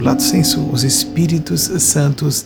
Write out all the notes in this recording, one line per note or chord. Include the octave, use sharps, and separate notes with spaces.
B3 C4 D4